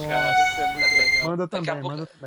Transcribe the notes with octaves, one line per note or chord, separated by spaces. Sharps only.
F#5
C7